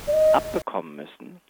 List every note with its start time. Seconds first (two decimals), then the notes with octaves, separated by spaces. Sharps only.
0.07 D5
0.13 D#5